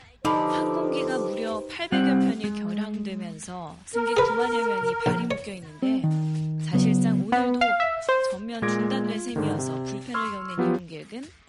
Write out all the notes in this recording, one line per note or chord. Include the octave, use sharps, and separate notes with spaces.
D3 F3 D#4 G4 B4 C5 B5
G3 C4 F#5
G#3
A#4
G#4 B4
A#1
C#5
C4
D#3
C#3 F#3 B3
B3
F5
E5
C5
A#2 G#3 D6 G#6 A#6 D7
F4
G#2 D3 D#3
C3
C6 C#6 E6 F6 G#6
F3 F#3 B3 F4 G4